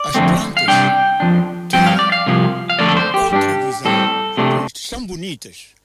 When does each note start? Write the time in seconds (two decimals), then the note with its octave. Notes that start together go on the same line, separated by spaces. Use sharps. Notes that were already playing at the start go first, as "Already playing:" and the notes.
Already playing: D5
0.14 F2 D3 A3 C4
0.57 F5
0.68 C3 G3 D4 G5
1.20 F2 F3 D4
1.73 G2 F3 C4 G5
1.86 F5
1.99 D5
2.12 F5
2.26 C2 C3 F3
2.70 F5
2.79 F2 D3 A3 D5
2.88 A4
2.97 C5
3.14 G4
3.32 G2 G3 D4 G4
3.85 A2 G3 C4 A4
4.37 C3 A3 D4